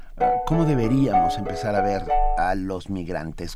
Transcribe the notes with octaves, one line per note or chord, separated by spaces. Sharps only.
B4 F#5 A5
E4 A4 D5
D4 G#4 C#5
D4 G#4 C#5 F#5
G#4 B4 E5
E4 B4 F#5
A4 D5 F#5 A5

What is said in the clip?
ah, ¿cómo deberíamos empezar a ver a los migrantes?